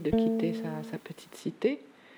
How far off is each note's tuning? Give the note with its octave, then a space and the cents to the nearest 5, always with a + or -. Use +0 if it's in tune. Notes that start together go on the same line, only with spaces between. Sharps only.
A3 +40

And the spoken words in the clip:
de quitter sa, petite cité